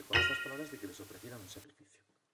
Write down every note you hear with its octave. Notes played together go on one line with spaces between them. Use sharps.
F6 A#6 D#7 F7 F#7